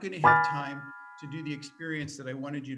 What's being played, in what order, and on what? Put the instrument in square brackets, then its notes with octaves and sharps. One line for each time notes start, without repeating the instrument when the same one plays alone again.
[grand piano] G#5 B5 D6 F6 A6